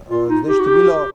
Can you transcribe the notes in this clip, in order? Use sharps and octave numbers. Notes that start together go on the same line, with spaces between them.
F4
D#4
G4
F#4
G4